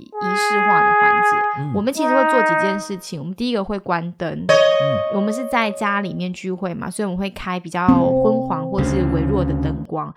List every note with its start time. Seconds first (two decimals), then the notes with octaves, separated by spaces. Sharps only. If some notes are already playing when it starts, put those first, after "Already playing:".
0.14 G#4
1.97 D#4
4.49 C#5 D#5
7.89 C4
8.78 D2 C#3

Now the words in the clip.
仪式化的环节。嗯我们其实会做几件事情，我们第一个会关灯。嗯我们是在家里面聚会嘛，所以我们会开比较昏黄或是微弱的灯光。